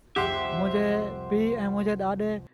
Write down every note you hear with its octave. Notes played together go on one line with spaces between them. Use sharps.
C2 F2 G4 E5 F#5 C6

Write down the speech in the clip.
मुंहिंजे पीउ ऐं मुंहिंजे ॾाॾे